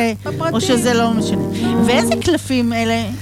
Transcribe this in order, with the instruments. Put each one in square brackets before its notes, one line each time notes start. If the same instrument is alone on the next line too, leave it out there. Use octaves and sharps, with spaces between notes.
[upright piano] G2 D#3 G3 [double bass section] C3
[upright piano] G1 F2 D#3 [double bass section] G3
[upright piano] A#2 F3 D#4 A#4 [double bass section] G3
[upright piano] D#2 D#3 C4 G4 [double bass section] A#3
[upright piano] G4